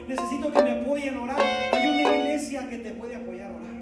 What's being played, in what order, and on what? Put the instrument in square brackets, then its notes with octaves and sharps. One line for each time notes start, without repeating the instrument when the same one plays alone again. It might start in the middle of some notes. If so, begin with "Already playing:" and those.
[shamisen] F4
A#3 C4 D5
[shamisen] A3 C#5 [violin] C5 F#5
[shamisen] E5 [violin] F#5
[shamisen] D4 G#4 B4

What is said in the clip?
Necesito que me apoyen a orar. Hay una iglesia que te puede apoyar a orar.